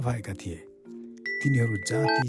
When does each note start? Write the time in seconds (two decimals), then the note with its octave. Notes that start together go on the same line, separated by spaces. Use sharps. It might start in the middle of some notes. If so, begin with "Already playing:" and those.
1.26 B6
1.91 E4 A4 E5
2.04 G#5 A5 G6